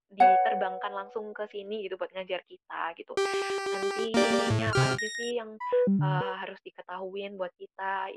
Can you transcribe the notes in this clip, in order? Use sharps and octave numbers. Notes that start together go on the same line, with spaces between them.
B4 C#5 F#5
G4
A#3 G4 D5
A2
C3 G4 F6
A#6
B5
B4
G3
D3
B4